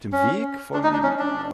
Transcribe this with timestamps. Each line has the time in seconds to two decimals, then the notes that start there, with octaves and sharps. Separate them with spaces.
0.12 C#4
0.74 D4
0.84 D#4
0.93 D4
1.03 C#4
1.19 D4